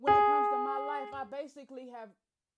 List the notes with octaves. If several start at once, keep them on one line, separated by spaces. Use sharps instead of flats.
G#4